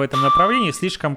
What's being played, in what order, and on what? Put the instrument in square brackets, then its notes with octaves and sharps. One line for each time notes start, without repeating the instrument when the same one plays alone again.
[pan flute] D6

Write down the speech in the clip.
этом направлении слишком